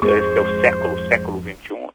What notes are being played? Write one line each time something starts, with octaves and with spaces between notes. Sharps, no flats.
F2 G#2 F3 G#3 C5 C#6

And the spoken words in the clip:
esse é o século, o século XXI,